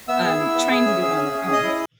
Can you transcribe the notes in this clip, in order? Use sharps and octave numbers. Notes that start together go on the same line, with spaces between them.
B3 E5 E6
G#4
E4
B3
G#4
C#4
G#4
C#4
C#4
G#4
D#5 D#6
E4